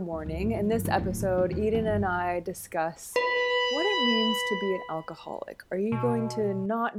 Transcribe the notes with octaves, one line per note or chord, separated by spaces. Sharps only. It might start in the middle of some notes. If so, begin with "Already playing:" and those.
D2
C#2
A2
F#3
G1
C4
D1
B2
E3
D#2
F3
G1
B4 B5
B2